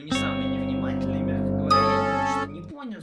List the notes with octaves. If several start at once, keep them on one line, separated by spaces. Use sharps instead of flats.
G1 C4 C#5
C#4 A4 D#6